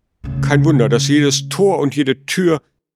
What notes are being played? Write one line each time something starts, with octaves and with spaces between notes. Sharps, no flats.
C#3 A3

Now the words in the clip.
Kein Wunder, dass jedes Tor und jede Tür